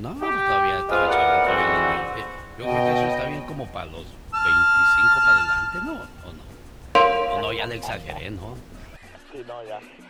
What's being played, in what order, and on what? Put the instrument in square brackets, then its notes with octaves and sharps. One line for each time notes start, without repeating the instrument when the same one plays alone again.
[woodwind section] G4
G#3 C4 F4 B4 D#6 F6
E2 B3 A#4 D5 F#5
G#2 D3 E3 C4 F#4
[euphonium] B2 [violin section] C#5 D#5 G5
[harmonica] A5 F6
[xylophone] A#4 C#5 F5 C6 D7 F7